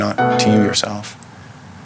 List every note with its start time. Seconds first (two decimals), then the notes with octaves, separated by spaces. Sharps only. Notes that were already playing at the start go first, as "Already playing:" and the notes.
0.18 B2 A3 F#5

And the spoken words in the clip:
not to you yourself.